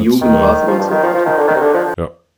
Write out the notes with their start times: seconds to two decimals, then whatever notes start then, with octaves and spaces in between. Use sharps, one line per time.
0.21 D#3
0.68 F3
0.79 G2
0.91 D#3
1.03 F3
1.14 F3
1.26 D#3
1.37 D3
1.48 D#3
1.56 C3
1.61 D3
1.74 F3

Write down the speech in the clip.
Für die Jugend äh, war es wohl zu hart. Ja,